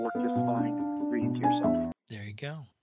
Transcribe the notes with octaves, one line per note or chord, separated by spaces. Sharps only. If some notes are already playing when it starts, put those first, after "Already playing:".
Already playing: F5
B3
B2
D4
D4
D4
B2
D4 G#5
E2 E5